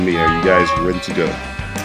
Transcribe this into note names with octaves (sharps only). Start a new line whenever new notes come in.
G#4
C#5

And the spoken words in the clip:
me. Are you guys ready to go?